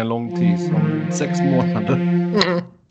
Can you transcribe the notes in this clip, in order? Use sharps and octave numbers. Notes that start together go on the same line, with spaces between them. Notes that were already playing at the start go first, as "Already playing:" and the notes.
F3
D#3
F3
F3